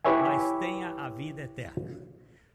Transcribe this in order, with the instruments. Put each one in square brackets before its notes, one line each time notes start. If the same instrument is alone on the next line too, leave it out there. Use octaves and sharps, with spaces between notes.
[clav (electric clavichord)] E4 G4 B4 C#5 E5 G#5